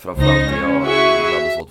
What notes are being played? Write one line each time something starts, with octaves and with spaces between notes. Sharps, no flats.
C#2 D#4 C5 A#6
C#4
E4 F#4 G#4 E5 C#6
E5